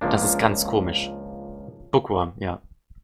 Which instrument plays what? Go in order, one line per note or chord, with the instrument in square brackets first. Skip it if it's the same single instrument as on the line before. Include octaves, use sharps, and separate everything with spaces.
[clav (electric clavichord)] C#2 F3 A#3 D4